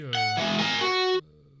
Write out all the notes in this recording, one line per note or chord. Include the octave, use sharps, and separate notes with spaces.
F#5
E3 G#3
A#4 G#5
F#4